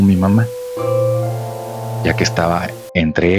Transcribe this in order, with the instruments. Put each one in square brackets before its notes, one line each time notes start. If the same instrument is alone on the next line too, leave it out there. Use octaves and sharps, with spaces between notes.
[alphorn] B4
[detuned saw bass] A#2 [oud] C4 [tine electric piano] E4 D6
[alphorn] A2 [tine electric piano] F5